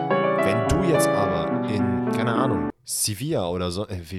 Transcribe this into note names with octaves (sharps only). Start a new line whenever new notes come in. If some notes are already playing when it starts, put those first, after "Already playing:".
Already playing: C#3 E3 C#4 F#5
G3 C#5
D5
C#4 E5
C#3
E3 D5
G3
B2
B2
A3
D4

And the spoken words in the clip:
Wenn du jetzt aber in, keine Ahnung, Sevilla oder so, äh,